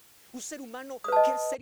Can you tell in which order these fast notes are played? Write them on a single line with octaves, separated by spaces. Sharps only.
D#6 B4 A5 D#5